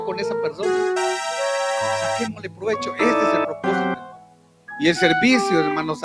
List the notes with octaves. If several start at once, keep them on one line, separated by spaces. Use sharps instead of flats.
A#4
F#4 G#4
E5 G5 A#5
C#5
D#4 E4 A4 D5
E3 F#3 B3 C4 F4 G4
C5
F#5
G4